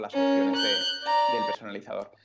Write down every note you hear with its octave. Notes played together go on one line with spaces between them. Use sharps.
C#4 A#4
F#6 G6
D5 A#5